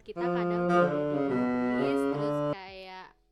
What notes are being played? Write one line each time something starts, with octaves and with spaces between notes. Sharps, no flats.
F3
F3
D3
C#3
B2
C#3
D3